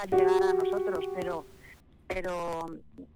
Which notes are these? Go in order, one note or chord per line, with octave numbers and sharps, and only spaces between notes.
F#4 G4